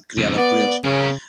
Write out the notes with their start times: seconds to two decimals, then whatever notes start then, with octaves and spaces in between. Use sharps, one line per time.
0.18 F2 C#3
0.38 B3 D5
0.85 C#3 C#4 A#4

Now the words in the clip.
criada por eles.